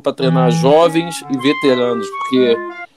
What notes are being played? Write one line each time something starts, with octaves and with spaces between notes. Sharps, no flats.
E3
C#5
C#4
D3
C6
E5
G4
C#6
G#3
F4
F5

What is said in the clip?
para treinar jovens e veteranos, porque